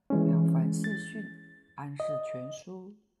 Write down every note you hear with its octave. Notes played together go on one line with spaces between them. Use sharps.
E3 G#3 C#4
A6
D#5